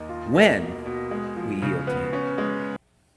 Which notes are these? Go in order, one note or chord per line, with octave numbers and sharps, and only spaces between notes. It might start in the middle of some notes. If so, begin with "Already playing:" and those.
Already playing: D#2 D#4
F4
A#3
B2
B2
G#3
F3
C#3
B3
C#4
G#3